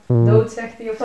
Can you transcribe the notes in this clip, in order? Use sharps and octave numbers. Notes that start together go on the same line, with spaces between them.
B2
A#2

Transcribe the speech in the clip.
dood, zegt hij of zo.